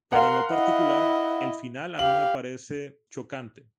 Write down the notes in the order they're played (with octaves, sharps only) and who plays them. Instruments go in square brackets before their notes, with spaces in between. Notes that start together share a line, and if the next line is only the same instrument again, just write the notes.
[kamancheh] A#4 C6 [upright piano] F5 F#5
[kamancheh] E4 D#5
[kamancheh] G4 F5 [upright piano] F#7